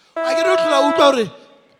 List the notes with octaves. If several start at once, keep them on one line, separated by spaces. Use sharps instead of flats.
E4